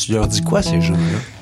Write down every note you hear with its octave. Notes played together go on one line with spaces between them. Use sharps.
E3
F3
E3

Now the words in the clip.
Tu leur dis quoi ces gens-là?